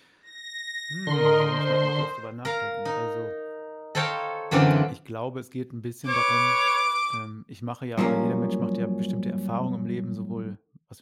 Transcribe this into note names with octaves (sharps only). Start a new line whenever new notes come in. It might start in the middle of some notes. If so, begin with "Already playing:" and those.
A#6
D3 A#4 D#5 C6
C5
A#4 F5
D#4
A4 C5 C#5 F5 G5 A#5
F#2 D3 E3 C4 D4 F4
B4 C#5 D6
G2 F3 F#3 A#3 C#4